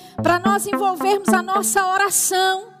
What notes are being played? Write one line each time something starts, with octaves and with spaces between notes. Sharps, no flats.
A2
A3
C4
C4
A3
A3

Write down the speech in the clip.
para nós envolvermos a nossa oração.